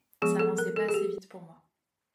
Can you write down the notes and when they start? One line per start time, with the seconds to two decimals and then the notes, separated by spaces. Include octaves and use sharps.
0.22 F3 G#3 B3 G#4
0.39 A4
0.58 A#4
0.76 A4
0.89 G#4
0.94 G4